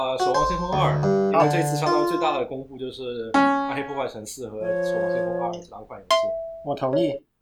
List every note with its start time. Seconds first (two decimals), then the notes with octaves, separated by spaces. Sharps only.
0.20 F#4
0.35 C5
0.73 D2
1.03 G2
1.40 D3
1.87 F4
3.34 C#4
4.61 F3 C#5
6.11 E5 C6
6.93 C#5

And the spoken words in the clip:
《守望先锋二》，因为这次相当于最大的公布就是《暗黑破坏神四》和《守望先锋二》这两款游戏。我同意。